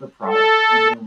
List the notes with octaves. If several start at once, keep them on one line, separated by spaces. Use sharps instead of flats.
A4